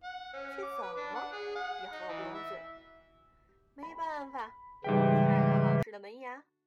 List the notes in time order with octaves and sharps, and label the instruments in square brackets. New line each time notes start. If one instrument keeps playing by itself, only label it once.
[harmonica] F#5
C#4
D6
B4
D4
F#5
G#4
F#5
D#4
E3
E5
[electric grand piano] B5
[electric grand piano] G#2 G3 G5 [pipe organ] C#3 E3 E5